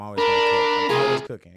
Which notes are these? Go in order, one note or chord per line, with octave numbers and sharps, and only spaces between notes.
D4 A#4 A#5 B5
C3 F4 G#4